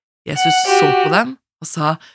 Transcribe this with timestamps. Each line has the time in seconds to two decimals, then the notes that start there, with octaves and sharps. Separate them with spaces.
0.35 F#5
0.67 F#4 G4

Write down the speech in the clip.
Jesus så på dem og sa,